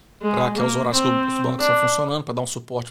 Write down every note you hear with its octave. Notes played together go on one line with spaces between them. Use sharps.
G#3
A#3
C4
D4